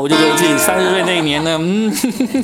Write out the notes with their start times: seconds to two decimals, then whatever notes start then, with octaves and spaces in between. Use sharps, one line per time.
0.11 A3 D#4 F4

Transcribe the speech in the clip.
我就觉得自己三十岁那一年呢，嗯。